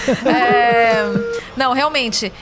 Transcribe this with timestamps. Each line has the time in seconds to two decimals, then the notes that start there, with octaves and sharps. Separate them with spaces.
0.25 D#4
0.40 F#4
0.46 G#4
0.63 C5
0.66 A#4
0.89 A#4